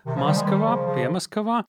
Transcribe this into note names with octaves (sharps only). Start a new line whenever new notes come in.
C3 D#3
C#3 F3
D#3 G3
F3 G#3
D#3 G3
C#3 F3
C#3 F3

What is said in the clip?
Maskavā, Piemaskavā.